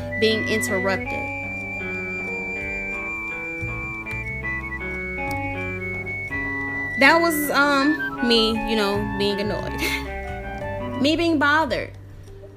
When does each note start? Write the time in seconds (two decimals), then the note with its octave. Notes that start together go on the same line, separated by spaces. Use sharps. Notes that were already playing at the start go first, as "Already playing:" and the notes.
Already playing: E2
0.12 B6
0.31 B2
0.68 B3
0.99 C#7
1.06 C#4 D7
1.43 G2
1.81 F#3
2.19 G2
2.56 G3
2.93 A2
3.31 E3
3.68 A2
4.06 A3 D7
4.25 C#7
4.43 A2 B6
4.62 C#7
4.71 B6
4.79 F#3 C#7
5.18 C#4
5.55 F#3 D7
5.80 C#7
5.93 D2
6.06 C#7
6.30 C#3 B6
6.68 D2
7.06 F#3
7.43 D2
7.80 C#3 A6
7.98 G6
8.11 E6
8.18 C#4 F#6
8.37 E6
8.55 C#4 A5
8.93 C#3
9.30 F#3
9.67 C#3
10.05 G3 G5
10.23 F#5
10.42 C#2 G5
10.62 A5
10.80 B2 B5
10.91 B5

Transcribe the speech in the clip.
being interrupted. That was um me, you know, being annoyed. me being bothered.